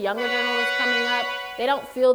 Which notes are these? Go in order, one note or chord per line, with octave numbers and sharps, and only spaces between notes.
B4 C#5 F#5 B5